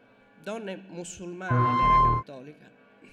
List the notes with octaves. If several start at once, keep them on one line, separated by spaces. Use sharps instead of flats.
B2 C6
D#1